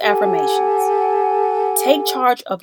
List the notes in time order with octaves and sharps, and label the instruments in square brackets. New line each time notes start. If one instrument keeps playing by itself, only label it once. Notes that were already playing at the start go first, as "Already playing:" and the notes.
[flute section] G4 A4 F#5 G#5